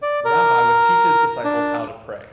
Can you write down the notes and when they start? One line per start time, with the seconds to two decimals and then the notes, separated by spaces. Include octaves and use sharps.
0.02 D5
0.25 A#4
1.44 D4